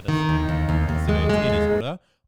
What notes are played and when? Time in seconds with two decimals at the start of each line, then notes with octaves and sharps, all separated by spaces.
0.08 D#3
0.29 D#2
0.49 D#2
0.69 D#2
0.89 D#2
1.09 G#3
1.30 G#3
1.50 D#2